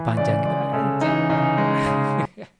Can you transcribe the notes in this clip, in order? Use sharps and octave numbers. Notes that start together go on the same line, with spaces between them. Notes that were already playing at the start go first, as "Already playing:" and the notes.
Already playing: E3
C#3 D5
G#3 D5
C#3 A4
E3 D#4
C#3 D#4
G#3
C#3